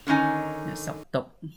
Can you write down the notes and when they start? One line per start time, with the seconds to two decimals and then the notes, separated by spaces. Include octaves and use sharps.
0.07 D3 D#3 C#4 D#4 G#5